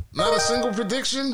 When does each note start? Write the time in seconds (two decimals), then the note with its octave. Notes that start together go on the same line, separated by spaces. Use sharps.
0.19 D#5
0.26 A#4
0.32 D#5
0.39 G5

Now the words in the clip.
Not a single prediction?